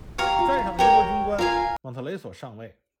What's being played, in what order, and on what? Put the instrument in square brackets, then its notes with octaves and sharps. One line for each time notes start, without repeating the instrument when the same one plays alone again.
[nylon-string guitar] G4 [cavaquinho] C#5 F5 A#5 C#6
[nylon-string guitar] F4
E4
[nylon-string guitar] G4 [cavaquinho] A#4 C#5 G5
[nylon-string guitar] F4 [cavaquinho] A#4 F5 G#5